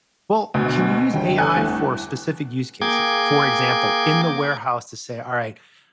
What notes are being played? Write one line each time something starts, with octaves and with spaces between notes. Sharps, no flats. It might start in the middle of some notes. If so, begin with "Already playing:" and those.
D2 B2 D3 B3
G1 G5
A4 G#5 F#6
E2 A3
A#3 G#4 G5 D6 G#6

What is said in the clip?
Well, can you use AI for specific use cases? For example, in the warehouse to say, all right,